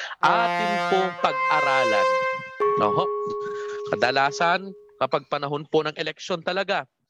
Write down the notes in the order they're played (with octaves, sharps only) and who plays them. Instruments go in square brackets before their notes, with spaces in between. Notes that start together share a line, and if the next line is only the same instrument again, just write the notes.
[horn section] F3
C5
[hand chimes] G#4 C#6